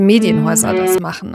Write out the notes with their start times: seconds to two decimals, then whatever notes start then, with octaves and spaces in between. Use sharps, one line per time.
0.15 A3
0.63 F#3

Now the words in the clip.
Medienhäuser das machen,